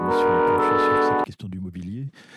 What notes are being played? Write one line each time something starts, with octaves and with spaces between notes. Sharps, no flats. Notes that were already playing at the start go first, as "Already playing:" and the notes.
Already playing: G#3 B3 D4 F#4
A#4
A4